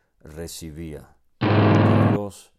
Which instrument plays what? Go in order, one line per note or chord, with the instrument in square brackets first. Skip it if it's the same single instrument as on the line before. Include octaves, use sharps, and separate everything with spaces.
[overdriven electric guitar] B1 G#2